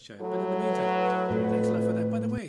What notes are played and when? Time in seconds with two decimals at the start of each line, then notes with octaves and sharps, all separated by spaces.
0.20 A2 F#3
0.70 B4
1.30 F2 A2